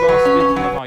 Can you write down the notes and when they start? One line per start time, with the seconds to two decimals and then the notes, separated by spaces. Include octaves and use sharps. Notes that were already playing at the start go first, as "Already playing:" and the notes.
Already playing: B4
0.08 F#3
0.25 C#4
0.40 C#4
0.56 F#3